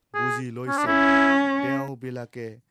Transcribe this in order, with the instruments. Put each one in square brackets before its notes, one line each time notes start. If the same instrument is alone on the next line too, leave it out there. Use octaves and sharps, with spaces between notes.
[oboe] G#4
C#4
D4
[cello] C#4 [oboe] E4